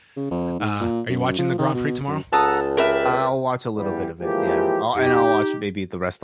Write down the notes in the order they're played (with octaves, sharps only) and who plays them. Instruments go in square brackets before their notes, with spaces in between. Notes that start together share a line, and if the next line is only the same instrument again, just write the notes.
[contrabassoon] C#3
F2
G#2
A#2
F#2
F3
D#3
B2
F#2
[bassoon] C#2 [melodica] A4 F#5 A#5 [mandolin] A5 D#6
[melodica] G4 D5 [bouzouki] A#4 B4 E5
[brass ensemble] E2 G3
E3 F3 G#3 A#3 G4
D#4 G4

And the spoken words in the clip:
uh, are you watching the Grand Prix tomorrow? I'll watch a little bit of it, yeah, I'll, and I'll watch maybe the rest